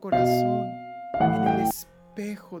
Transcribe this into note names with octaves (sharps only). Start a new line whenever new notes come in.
B2 F5
F5
A2 E3 F#5
G5